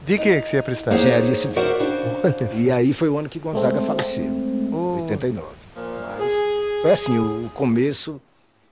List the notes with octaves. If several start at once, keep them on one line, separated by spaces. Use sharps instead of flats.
D#4
A#3 D#4 G#4 C5 C#5 F#5
F#4 A#4 C5 D5 E5 F#5
C#3 D4 F#4 C5
G#3 A3 C4
A#2 F3
G#4